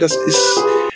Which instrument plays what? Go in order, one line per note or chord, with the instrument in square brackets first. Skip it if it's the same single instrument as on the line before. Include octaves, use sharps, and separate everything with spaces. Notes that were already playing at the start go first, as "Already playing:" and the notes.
[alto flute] G4 [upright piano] C5
[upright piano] B4
[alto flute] F4 [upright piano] G#4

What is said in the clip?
das ist